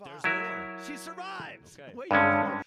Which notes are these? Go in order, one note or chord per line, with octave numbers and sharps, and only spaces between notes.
F#3 E4 A#4
G2 D3 G#3 C#4